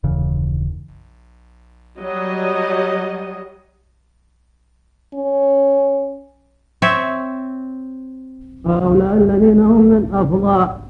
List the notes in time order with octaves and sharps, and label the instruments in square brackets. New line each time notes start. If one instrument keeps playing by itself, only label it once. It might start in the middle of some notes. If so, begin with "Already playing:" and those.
[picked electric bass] D#1 F#2 C#3 E3
[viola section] F#3 G3 D#5
[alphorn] C#4
[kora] C4 C#5 E5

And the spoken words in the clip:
هؤلاء الذين هم من أفضل